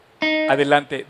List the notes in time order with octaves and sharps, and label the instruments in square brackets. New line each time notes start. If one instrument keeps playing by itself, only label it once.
[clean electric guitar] D#4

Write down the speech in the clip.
adelante.